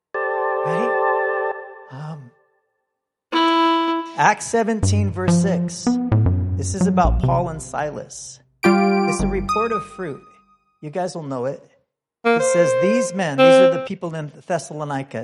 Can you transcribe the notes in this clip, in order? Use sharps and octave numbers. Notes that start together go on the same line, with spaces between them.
G4 A4 C5 D5 A5
E4
G2
F3
B3
A2
F#2
F#3
A#1
C3
G3 F4 G4 D7
G1
D#6
A#3
C5
C4